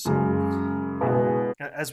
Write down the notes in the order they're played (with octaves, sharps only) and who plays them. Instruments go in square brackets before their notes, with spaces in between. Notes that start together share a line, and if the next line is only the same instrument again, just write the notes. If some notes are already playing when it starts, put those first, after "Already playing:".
[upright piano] F#2 C#3 G#3
B2 G#3 B3 E4 G#4